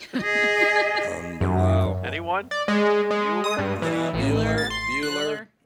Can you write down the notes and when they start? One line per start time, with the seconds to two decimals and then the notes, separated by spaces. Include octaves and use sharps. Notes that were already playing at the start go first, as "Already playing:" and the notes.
0.21 G#4 D#5
1.41 F#2
2.51 D5
2.68 G#3
3.11 G#3
3.44 D#6
3.58 G2
3.82 E3
4.13 A1
4.58 A6
4.70 C6
5.03 F#6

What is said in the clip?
Unbelievable. Anyone? Bueller? Nah, Bueller. Bueller.